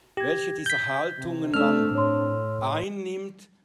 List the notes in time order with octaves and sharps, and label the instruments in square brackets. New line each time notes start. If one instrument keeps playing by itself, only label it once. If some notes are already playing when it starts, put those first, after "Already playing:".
[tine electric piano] G4 [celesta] G#6 A#6
[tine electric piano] G6 B6
[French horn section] C3
[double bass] A3 [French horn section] C4 D4 [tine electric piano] E6 F6
[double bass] A2 [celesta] C#5 C6